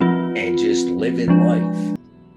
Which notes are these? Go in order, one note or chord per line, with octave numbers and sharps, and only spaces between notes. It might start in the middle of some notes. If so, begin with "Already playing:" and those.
F3 C4 F4
F3 G#3 D4